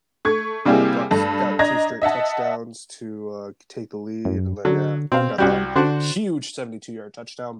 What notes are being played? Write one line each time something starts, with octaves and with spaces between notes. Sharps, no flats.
A3 C#6 G#6
C3 G3 A#3 E4 G4 G#4
G2 A3 A5
D4 D#5 A#5 G#6 A#6
D#5 E5 F#5 A5
F#2
D3 F#3
B2 C4 F5
C2 G3 F#4 G4
D3 D4 F#4 C5